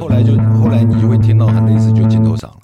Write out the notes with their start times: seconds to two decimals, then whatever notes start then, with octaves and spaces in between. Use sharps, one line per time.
0.10 A2 B3
0.38 A2
0.65 A2 A#3
0.93 A2
1.20 A2
1.48 A2
1.75 A2
2.03 A2